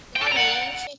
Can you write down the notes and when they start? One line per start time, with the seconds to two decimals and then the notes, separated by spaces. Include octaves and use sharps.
0.16 G5
0.21 A4
0.27 D5
0.32 A#5
0.37 F#5